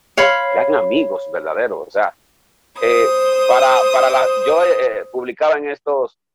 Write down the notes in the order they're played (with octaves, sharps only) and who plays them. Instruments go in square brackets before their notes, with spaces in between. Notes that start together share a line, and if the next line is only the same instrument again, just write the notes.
[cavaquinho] C#5 F5 B5 C6
[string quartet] C5 D#6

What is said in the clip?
eran amigos verdaderos. O sea, eh, para, para la, yo eh, publicaba en estos